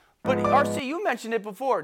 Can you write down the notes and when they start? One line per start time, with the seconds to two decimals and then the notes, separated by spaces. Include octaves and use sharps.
0.25 G#2 F3 G#3 B3
0.44 D5 D6